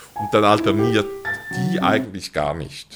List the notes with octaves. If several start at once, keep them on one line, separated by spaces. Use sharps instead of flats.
G#5
E4
G4
A6
F#3
C3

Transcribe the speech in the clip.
und dann alterniert die eigentlich gar nicht.